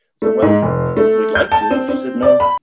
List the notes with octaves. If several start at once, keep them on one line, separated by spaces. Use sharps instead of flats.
A3
G#2
F1
A3
G6
A5
C4
C4
D5
B5